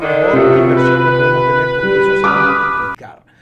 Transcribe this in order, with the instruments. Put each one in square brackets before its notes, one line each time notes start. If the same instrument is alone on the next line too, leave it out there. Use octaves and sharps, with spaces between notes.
[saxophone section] D3 D#3
[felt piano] C3 F4 [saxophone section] F3 F#3 A3
[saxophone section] B4
[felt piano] G3
D6 D#6 F6